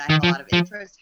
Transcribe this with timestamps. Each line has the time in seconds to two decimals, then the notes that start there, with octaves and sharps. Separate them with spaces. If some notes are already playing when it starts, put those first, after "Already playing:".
0.10 D#3
0.23 F3
0.53 F3